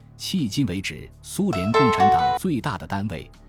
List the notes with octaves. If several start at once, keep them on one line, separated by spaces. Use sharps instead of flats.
E5
A4 E5 G5 C6
F#4
B4